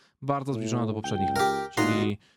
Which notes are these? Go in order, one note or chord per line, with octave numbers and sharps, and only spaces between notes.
A2
C#2 G5
G4 A#4
G1 A#2 D#4 F#4 A#5 C6